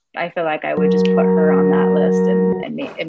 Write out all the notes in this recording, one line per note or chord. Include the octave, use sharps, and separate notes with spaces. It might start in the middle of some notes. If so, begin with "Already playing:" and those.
F#3 A#4